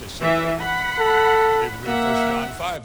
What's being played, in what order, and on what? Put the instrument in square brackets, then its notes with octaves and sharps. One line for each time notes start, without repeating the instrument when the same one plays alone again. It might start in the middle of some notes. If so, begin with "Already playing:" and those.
[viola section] E3 E5
F#5 B5
[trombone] A4
[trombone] A#3 [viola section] E5 F#5